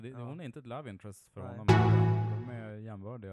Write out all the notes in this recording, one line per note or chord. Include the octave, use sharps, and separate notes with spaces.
A2 E3 F#4 G#5